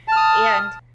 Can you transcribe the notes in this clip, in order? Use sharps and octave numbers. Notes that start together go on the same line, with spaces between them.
A5 D#6 F6